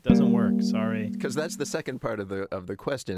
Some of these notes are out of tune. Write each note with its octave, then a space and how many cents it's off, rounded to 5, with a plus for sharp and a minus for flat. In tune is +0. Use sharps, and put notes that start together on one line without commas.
G3 +0 A#3 +5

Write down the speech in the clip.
Doesn't work. Sorry." Because that's the second part of the of the question.